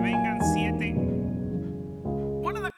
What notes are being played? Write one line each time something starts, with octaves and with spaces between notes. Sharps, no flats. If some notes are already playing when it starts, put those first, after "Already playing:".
Already playing: B1 A#2 A#3 G#5
G#5
E1 D#2 D#3 A#3 G#5
F#1 E2 B2 G#3
F#2 C#3 E3
C#2 C#3 G#3